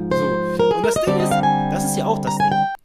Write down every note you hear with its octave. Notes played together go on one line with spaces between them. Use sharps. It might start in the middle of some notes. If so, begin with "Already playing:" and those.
Already playing: G#2 F3
C5
A#4
G#4
A#4
D#5
D3 G3 C4 D5
D#5
F5
G#5
A#5
G#5
G5